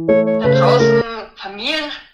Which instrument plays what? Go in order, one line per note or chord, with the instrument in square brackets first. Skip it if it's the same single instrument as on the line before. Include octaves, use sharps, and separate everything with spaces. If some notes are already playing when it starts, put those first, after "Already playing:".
Already playing: [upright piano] E3
[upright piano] A3 [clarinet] C#5
[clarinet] C#5
[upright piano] C#3 [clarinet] B4
[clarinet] C5
B4
[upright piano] A3 [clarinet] A#4